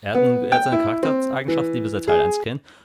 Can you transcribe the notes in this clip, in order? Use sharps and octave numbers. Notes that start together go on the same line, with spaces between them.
B3
G5
E4
C4
E3
G#4